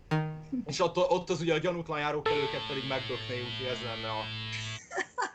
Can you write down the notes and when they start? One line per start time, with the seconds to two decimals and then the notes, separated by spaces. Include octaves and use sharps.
0.11 D#3
2.26 A2 A4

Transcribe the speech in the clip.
És ott, ott az ugye a gyanútlan járókelőket pedig megbökné, úgyhogy ez lenne a